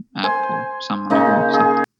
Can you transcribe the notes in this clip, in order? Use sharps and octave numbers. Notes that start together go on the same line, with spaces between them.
C5 G#5
C#3 A#3 D#4
G#4